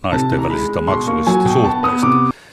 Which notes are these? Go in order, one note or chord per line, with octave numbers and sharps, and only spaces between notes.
C3 A5
E3
A#5
G#3 B5
G#3
B2 C6
A#3 C#6
F#3 G#5
B2 G5
B3 A5
B3 D#6
C3 D6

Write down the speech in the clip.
naisten välisistä maksullisista suhteista.